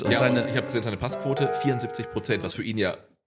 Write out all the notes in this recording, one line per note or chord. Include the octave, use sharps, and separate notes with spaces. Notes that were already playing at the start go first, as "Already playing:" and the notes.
C3 C#4 D4 C5
G3 C5 E5
G#4 A#4 F#5
E3